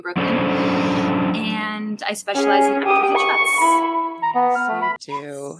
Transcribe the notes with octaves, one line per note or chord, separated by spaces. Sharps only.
F#3 C#4 D4 A4 C5
C#4 G#4
G4 D#6
C#6
E4 B5
A#5
B3
F6
A3
B5